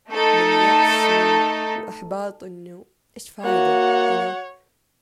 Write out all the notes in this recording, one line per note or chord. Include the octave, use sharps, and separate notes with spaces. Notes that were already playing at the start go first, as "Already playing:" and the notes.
A3 D#4 A4
A#3 F#4 C#5 F#5